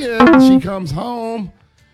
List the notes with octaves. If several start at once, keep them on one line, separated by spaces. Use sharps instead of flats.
B3
E4
C4